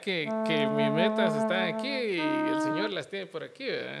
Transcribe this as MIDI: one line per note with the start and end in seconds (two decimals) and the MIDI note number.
0.23 2.08 57
2.18 2.88 63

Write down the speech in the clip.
Que, que mis metas están aquí y el Señor las tiene por aquí, ¿verdad?